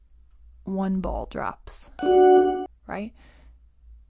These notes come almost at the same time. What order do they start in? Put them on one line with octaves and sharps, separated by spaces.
F#5 D4 F#4